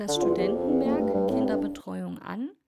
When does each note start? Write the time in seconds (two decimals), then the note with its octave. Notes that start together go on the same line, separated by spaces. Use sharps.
0.08 D3
0.16 F4
0.23 E2
0.38 E2 G4
0.53 F2
0.62 C4
0.69 E2
0.84 F2 A#3
0.99 G2 A3
1.13 G2 G3
1.29 A2 C4
1.44 G2
1.51 D4